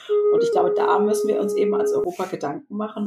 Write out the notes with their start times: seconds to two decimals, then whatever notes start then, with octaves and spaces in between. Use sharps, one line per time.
0.09 G#4
0.23 G#4
0.38 A#4
0.53 G#4